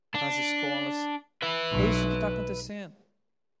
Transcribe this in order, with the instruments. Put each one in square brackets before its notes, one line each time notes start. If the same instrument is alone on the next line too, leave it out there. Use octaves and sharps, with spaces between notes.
[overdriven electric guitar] D4
B4 E5
[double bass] B1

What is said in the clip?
nas escolas. É isso que está acontecendo.